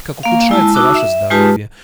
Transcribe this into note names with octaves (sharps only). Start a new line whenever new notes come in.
A#3 F5
G#3 E4 A5
D#4 F#4 A5 D6 E6
E5
G#3 D#4 F4 G4 B4 A5